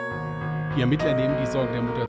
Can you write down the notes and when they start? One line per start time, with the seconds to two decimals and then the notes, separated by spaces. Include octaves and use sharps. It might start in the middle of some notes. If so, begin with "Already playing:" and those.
Already playing: B2 A#3 C#5
0.11 G#1
0.41 G#1
0.70 G#1
0.99 B1 D#5
1.29 B1
1.59 A#3
1.87 A#3